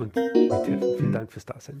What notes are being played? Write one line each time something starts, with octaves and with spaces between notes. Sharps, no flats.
C4 A#4 F5 G6 A#6
A#3 D4 D#4 F4 F#4 A#4
C5 D5 E5 F#5 B5
G3 C#4
F#4 B4
D3 G3